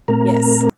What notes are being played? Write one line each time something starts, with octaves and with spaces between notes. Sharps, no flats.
A#2 A3 C4 A#4 A#5